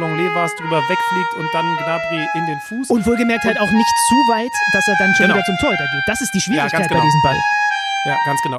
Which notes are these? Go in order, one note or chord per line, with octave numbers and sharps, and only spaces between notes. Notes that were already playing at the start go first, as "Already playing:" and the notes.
Already playing: G#4
A#4
A#4
E5
G#5
F5
G#5
A#5
G#5
G5
F5
G5
G5
G#5
A#5
G#5
G5
A#5